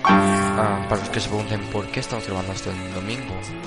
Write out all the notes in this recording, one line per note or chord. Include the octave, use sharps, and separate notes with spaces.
G2 G5 C#6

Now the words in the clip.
Ah, para los que se pregunten por qué estamos grabando esto en domingo,